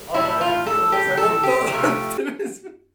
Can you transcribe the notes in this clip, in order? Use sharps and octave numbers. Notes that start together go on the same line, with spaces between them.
A2 G3 E4
F4
A4
G4
A4
G4
C3 F3 A3